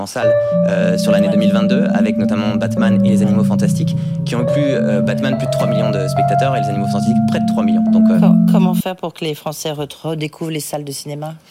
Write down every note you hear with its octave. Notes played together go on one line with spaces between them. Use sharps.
A#2 D5
F3
G#3
G3 D5
G3
A#3
A3
A2
A2
G3 C#5
C#3
C#3
E3
C#3
C#3
C#5
C#3 D5
A3
C#3
C#3 E5
D#5
F#3 E5
C#3
A2 F5
A2
G#3
A3
F#3
A3
A3 E5
F3
A3